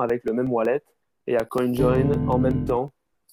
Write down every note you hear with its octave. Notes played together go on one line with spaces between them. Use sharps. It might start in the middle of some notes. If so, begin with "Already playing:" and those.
E1 B1 D3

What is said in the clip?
avec le même wallet et à CoinJoin en même temps.